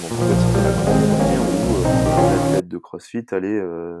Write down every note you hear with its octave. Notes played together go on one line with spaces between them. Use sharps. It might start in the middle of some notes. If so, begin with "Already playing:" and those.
A#2
F3
A#1
F3 G3
G#1
G#3 C4
G#1
F3 A#3 C#4
F3
C2
A#1 C4 D#4
D#3 G4
C#4 F4
D#3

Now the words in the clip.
Donc en fait, c'était la grande première où des athlètes de CrossFit allaient